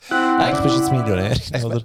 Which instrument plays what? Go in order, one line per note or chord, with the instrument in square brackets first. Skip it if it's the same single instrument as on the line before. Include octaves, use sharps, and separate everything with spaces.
[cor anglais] C4 [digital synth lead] E4 [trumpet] F#5 [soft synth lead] F#6
[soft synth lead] C#3 [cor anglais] D5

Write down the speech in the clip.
Eigentlich bist du jetzt Millionärin, Ich oder?